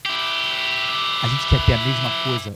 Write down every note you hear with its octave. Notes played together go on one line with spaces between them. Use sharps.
E4 G4